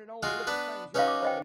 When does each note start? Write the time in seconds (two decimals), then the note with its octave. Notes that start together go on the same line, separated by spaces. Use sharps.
0.23 G#3 F4 F#4
0.47 B3 D4 B4
0.94 C#4 D#4 F#4 B4 F5
1.07 D6
1.23 C5 D#5 G5